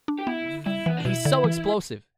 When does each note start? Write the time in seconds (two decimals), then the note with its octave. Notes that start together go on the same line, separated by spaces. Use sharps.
0.08 D4
0.19 G4
0.27 B3 E4
0.66 G3 E4
0.86 E3 B3
0.97 D4
1.05 B2 E4
1.25 D3
1.44 E3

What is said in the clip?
He's so explosive.